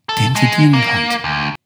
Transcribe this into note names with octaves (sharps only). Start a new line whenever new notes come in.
A4
G#3
A#3
D2